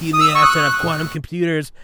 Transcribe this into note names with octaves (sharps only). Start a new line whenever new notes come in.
D#6
E6
D#6
C#6
F#6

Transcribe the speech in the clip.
you in the ass and have quantum computers.